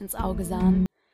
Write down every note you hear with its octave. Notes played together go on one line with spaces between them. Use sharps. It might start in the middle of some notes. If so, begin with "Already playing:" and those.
A3
F#3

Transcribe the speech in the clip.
ins Auge sahen,